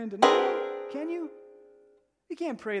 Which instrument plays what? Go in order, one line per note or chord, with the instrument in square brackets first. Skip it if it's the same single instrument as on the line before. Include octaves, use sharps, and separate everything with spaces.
[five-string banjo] C4 D4 G#4 A#4 B4